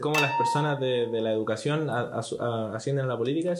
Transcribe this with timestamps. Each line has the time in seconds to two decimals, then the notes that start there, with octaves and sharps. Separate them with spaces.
0.14 A5 A#5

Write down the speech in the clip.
cómo las personas de, de la educación a- a su- a- ascienden a la política,